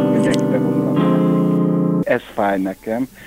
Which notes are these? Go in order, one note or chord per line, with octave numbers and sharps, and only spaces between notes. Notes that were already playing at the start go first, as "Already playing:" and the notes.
Already playing: C3 D#3 G3 B3 D4
D3 F3 G#3 C4